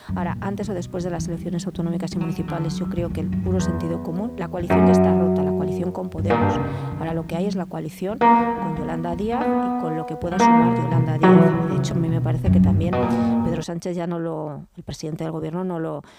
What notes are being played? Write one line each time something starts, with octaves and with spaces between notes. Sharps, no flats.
F#2
A#2
B2
D3
E3
G3
F#3
G3
F#3
E3
D3
F#3
G3
A#2
F#2
G2
F#2
E2
E2
F#2
G2
A#2
G2
C#3
D3
E3
F#3
G3
A#3
A#3
G3
B3
A#3
B3
A#3
B3
A#3
G3
A#3
B2
B2
C#3
F#3
E3
D3
C#3
C#3
B2
F#2
G2
A#2
B2
A#2
C#3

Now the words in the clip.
Ahora, antes o después de las elecciones autonómicas y municipales, yo creo que el puro sentido común, la coalición ya está rota, la coalición con Podemos. Ahora lo que hay es la coalición con Yolanda Díaz y con lo que pueda sumar Yolanda Díaz. Y de hecho, a mí me parece que también Pedro Sánchez ya no lo, el presidente del gobierno no lo,